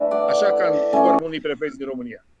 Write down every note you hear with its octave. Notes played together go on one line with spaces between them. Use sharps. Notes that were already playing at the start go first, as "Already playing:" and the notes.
Already playing: E3 A3 D4 E5
D5 F#5
E3 A3 C#4